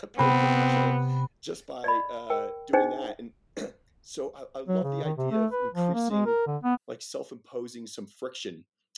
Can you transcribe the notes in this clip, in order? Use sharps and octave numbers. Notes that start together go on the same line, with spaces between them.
C3 B3 C4 B4
D5 D#5 B5
A#4 G5
D4 D#4 G#4 C5 D#5 G5
F#3
C#3
D#3
C3
A3
B4
F3
A#3
G#3
A#4
D3
B3